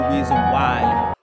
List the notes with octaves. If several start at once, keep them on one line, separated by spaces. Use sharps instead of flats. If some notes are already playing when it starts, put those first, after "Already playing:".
Already playing: E2 D#5
F#1
G#5
F#1 F#5
F#1
A#3 G#5
A#5
G#5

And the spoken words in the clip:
reason why